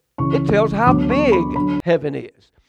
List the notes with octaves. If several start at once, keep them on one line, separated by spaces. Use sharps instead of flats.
C#2 C#3 E3 C#6
D2 D3 F#3 B3 D6
C#6
B5
D3 F#3 B5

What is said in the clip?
it tells how big heaven is.